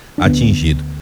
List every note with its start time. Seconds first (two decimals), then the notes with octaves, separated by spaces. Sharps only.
0.18 D4
0.25 D2 D3 B3